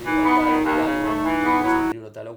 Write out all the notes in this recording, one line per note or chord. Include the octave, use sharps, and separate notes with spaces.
E3 D#4
B3
D#3
D#2
C#3
A3
E3
B3
F#3 E4